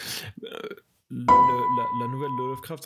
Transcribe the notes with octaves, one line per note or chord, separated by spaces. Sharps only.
B5